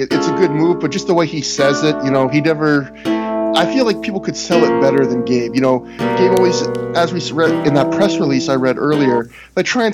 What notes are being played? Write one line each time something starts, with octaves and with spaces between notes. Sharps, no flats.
G#3 C#4 F4 A4
A3 D4 F#4
A3 C4 E4
F3 A#3 C#4 F4
B2 G3 A#3
E3 G3 C4 D#4
G#3 C4 D#4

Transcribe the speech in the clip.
It's a good move, but just the way he says it, you know, he never. I feel like people could sell it better than Gabe. You know, Gabe always, as we read in that press release I read earlier, they try and